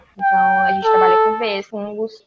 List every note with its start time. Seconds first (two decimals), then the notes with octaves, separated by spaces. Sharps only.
0.22 G5
0.85 A4